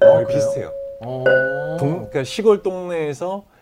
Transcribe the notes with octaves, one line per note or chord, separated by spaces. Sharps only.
C#5
C5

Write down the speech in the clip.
아? 비슷해요. 어. 동, 그러니까 시골 동네에서